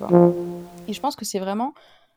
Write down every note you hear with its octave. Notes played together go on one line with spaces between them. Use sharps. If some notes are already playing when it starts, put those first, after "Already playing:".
F3